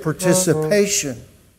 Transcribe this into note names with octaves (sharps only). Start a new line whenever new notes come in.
F#3
D#3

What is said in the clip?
participation